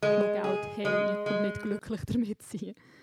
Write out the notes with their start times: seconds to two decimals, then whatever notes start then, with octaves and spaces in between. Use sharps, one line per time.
0.03 G#3
0.44 G#4
0.85 G#3
1.26 G#3